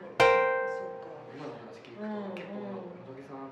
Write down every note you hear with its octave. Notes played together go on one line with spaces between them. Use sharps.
A#4 C5 G5